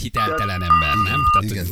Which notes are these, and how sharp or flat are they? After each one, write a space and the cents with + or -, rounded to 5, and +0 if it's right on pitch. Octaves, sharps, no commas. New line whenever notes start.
D#6 -25
D#6 -40